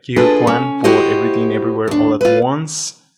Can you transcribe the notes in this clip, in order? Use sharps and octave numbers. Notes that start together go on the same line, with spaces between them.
D4 F4 G#4 A4 B4
C#4
E4 F#4 G4 C5 D#5
D#2 D4
F4 B4